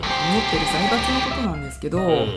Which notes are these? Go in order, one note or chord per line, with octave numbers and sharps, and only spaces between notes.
E2 G4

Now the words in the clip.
う持ってる財閥のことなんですけど、ん。